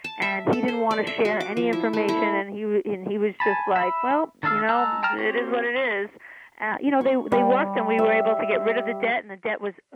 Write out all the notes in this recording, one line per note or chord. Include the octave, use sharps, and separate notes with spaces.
A5
E5
A4
C5
D5
E5
F#4
D6
F3
E4
A3
E4
G#5 A5 B5
E5 B5
D#3 D4 A4 F5 E6
G#3 A5 A#5 E6 F#6
G5 A5 A#5 F6
C4 F#4 G4 C5 C#5
C#6
G3
E5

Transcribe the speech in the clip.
and he didn't want to share any information and he and he was just like well you know it is what it is uh, you know they they worked and we were able to get rid of the debt and the debt was